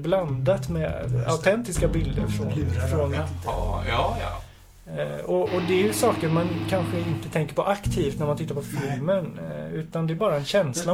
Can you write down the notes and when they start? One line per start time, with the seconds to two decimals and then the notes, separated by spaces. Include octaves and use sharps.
0.10 D4
0.28 C3
0.47 E3
0.68 D#2
0.89 E2
1.03 B2
1.75 F#1 D2 G2
2.19 G#2 E3 G#3
2.61 F2
3.53 F1
5.46 E2 G#2
7.85 A#2 F#3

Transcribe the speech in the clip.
blandat med det. autentiska bilder från... Lurar från. Jaha, ja, ja. Eh, och, och det är ju saker man kanske inte tänker på aktivt när man tittar på filmen. Eh, utan det är bara en känsla